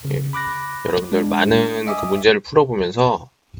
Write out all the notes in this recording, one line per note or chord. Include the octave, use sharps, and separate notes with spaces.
C#3
B5 D6 F#6 A#6
G#3 D4
D#5 E5 G#5 D6 D#6